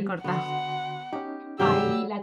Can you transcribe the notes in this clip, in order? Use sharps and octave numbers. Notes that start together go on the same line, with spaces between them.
D3 B3 F#4 F#5 C6
C#4 D#4 G4
G2 C3 D#3 F#3 G3 G4 E6